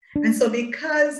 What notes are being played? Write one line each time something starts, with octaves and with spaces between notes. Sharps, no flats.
D4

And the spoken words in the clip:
And so because